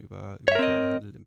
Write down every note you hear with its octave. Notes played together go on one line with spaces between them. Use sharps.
C4 A#4 C#5 D#5 E5